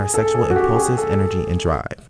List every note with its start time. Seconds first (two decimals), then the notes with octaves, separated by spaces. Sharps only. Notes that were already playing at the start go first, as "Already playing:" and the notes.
Already playing: G#4
0.14 A4
0.34 G#4
0.50 F#4
0.56 G4
0.76 G#4
0.97 A4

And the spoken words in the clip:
our sexual impulses, energy, and drive.